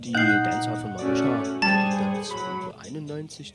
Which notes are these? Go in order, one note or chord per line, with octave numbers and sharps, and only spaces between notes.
D#4 F#5 G6 C7
A3 C#4 F#4 D5
G3 G#4 C5 G#5 A5 A6
F#3 B5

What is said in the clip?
die Dancehall von Marusha, die dann 91,